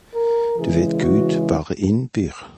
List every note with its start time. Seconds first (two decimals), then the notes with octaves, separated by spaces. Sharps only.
0.14 A#4
0.57 C#3 E3 G#3 G#4
1.00 F#4